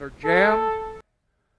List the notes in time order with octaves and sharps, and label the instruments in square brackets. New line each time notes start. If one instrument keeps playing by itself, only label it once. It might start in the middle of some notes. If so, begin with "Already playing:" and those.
[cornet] A4